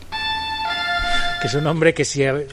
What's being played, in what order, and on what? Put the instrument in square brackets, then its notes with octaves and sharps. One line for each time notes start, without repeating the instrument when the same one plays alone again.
[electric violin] A5
F5 A6